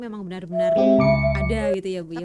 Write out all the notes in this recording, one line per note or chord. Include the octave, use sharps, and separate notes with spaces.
E5
G#3 C4 G4
C#2 D6 C#7
C#5